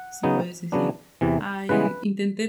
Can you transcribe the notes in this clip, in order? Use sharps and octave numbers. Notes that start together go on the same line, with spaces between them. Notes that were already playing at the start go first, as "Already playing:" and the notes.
Already playing: F#5
C#3 F#3 B3 D#4
C#3 F#3 B3 D4
E2 C3 E3
C#3 E3 G#3 B3 B4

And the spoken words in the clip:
Si puedes decir, ay, intenté